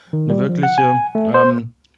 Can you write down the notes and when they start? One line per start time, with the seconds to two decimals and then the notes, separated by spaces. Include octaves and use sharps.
0.13 D#3
0.30 G3
0.49 F3
0.63 F#5
0.78 G#5
1.15 A3
1.34 C5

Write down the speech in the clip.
Eine wirkliche ähm,